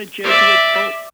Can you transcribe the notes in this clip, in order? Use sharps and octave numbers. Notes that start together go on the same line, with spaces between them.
D5 E5